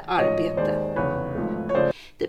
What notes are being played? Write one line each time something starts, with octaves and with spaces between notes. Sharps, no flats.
A1 G#2 F3 C#5 D#5
D#2 D#3 G#3 C5 D5
F1 E2 C#3 B4 C#5
G#1 G#2 F3 A3
C#5
C#3 F3 A3 C5 D5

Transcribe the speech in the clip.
arbete. Det